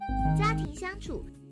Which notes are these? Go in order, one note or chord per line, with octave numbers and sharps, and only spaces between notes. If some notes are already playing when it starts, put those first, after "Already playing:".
Already playing: G5
G#1
D#3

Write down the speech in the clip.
家庭相处。